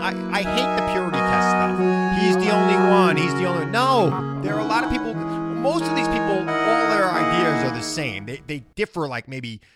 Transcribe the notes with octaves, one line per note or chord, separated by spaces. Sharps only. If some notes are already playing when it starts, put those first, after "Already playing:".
Already playing: F#3 A#3 E4 B4
D#4 A#4 E5 G#5
F#3 B3 F#4 A#4 D#5 G#5
F#3 F#4 C#5 G#5
F#3
F#3 F#4 A#4 E5 G#5
F#3
C#3 C#4 F#4 A#4
A#3 C#4 G#4
D#3 C#4 E4 B4 F#5
E3 G#3 C#4 G#4
G#3 D#4 A#4 C#5 G#5
D#3 E4 A#4 D#5 F#5
A#3 E4 G#4 D#5 F#5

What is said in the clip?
I, I hate the purity test stuff. He's the Oh, only awful. one. He's the only. No, Awful. there are a lot of people. Most of these people, all their ideas are the same. They they differ like maybe